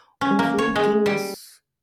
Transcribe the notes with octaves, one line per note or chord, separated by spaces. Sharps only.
C#4
A#3
C#5
G#3
G3